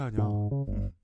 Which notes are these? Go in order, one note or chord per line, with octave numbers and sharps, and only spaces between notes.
G#2
C#3
G1